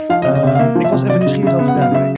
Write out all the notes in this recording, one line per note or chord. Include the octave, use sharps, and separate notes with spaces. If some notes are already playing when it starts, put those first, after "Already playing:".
Already playing: D#4
F3 F5
D#5
C3
D#5
C3 E5
F5
A#3 E5
F3
E5
C3
F#3 D5
D#5
C#3
C#3 E5
B3
F#5
F#3
F5
C#3 E5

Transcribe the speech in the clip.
Hè? Um, ik was even nieuwsgierig over Duinwijk.